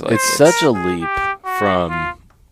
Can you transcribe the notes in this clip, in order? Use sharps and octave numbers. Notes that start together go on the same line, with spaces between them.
C5
A#4
G#4
G4
F#4
F4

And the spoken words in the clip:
Like, it's, such a leap from